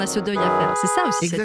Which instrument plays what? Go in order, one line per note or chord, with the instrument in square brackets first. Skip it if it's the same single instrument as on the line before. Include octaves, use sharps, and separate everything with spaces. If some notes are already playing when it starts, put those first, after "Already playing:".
Already playing: [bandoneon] F2 D#3 F#3
F#2 D#3 F#3 G#4 B4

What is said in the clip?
a ce deuil à faire? C'est ça aussi cette